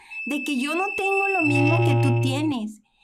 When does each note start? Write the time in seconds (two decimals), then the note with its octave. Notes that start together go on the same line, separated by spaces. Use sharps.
0.11 E7
1.42 A#2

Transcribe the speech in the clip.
de que yo no tengo lo mismo que tú tienes.